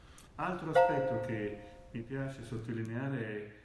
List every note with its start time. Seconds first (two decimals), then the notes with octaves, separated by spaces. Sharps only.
0.75 C5 F5 A5 A#5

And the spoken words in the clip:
Altro aspetto che mi piace sottolineare